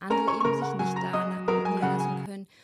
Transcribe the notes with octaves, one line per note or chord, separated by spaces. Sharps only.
C#4 A#4 A#5
C#5 C#6
C#6
C#3 A#4 A#5
F#5
F#3 G#5
A#5 A#6
F#3 D#5 D#6
F#3 A#4 A#5
G#5
G#5
C#3 F#5
G#5